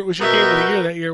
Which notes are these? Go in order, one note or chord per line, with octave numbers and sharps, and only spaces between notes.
B2 B3 F#4 A#4 B4 E5 G6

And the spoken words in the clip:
It was your game of the year that year.